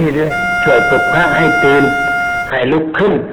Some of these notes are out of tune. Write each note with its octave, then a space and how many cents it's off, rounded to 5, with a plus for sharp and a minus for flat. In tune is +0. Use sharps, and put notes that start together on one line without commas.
F5 +20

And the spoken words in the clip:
เรื่อยๆช่วยปลุกพระให้ตื่นให้ลุกขึ้น